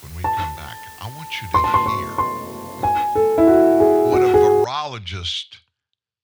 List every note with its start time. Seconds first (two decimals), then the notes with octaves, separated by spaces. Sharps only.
0.24 A5
1.54 C6
1.64 A5
1.74 C6
1.86 C#6
2.18 C6
2.83 G#5
3.15 A4
3.38 E4
3.47 F#4
3.80 G#4
4.12 F#4
4.34 G#4